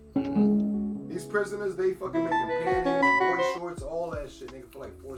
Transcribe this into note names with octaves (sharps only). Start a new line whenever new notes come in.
C#4
G#3
E4
A5
B4
F#4
C#4
B5
F#4
C5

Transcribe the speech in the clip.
Mm-hmm. These prisoners, they fucking making panties, boy shorts, all that shit, nigga, for like four